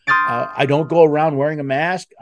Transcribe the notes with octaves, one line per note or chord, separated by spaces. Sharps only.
C6 D#6 F6 G6 A6 D7